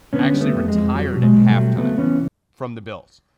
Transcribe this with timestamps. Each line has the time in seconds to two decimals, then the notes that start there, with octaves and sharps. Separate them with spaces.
0.13 D3 B3 C#4
0.34 G3
0.41 A3 B3
0.55 F2
0.68 G#3
0.75 F2
0.95 F#3 G3
1.15 B2
1.23 G#3
1.37 B2
1.50 G3 A3
1.56 F#3
1.78 C#3 A3 B3
1.98 E3 B3 C#4